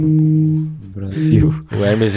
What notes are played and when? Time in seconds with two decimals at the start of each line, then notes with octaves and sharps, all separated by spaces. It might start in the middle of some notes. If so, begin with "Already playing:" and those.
Already playing: D#3
1.15 D#3